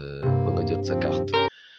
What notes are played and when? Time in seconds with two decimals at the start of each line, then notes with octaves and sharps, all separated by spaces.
0.22 G2 C3 A#3
0.85 D#2 F3 C4
1.34 C#4 G4 A#4 C6 G6